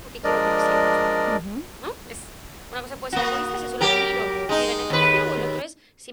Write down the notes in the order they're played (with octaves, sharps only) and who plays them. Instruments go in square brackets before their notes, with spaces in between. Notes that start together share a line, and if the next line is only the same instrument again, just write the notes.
[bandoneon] F3 G#3 D4 A#4 D5 D#5
[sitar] A#3 F#4
F#3 G4 A#4
G#3 D#4
D#2 B4